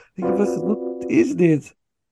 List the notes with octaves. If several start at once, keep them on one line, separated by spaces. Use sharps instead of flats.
C4 F4 F#4 B4 D5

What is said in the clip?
Denk je, wat, wat is dit?